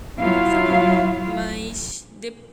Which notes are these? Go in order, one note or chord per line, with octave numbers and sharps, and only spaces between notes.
F#3 E4 F4 F5